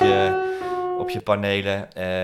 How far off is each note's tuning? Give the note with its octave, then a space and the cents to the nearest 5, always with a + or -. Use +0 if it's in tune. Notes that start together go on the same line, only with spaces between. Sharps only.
F#4 +30
F#4 -40